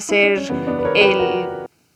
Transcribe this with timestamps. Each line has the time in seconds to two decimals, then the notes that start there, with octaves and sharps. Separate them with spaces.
0.09 E4
0.22 D4
0.36 C#4
0.49 F#2 C#3 E3 G3 B3
0.67 B3 D4
0.79 B4
0.85 A#4 C#5
1.01 G4 B4
1.19 F#4 A#4